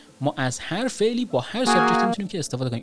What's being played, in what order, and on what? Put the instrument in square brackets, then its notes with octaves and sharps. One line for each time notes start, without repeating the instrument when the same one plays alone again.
[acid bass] A#3 [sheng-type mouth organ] F#4 G#4 G#5